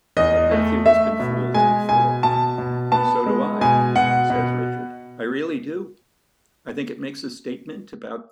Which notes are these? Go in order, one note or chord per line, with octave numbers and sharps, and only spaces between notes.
E2 D#5
A3
A3 E5
B2
G#3 G#5
B2 G#5
B2 A5
B2
B3 A5
G#3
B2 G#5
B2 F#5
B2